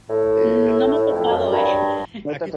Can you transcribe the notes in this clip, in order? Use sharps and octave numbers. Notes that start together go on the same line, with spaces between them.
A2
F2
F#2
G2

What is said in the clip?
Eh, Mm, No me ha tocado, ¿eh? ¿no te ha Aquí tocado?